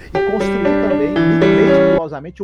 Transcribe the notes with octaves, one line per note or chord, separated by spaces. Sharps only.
G4
G3
D4
D4
E3
G3
C#4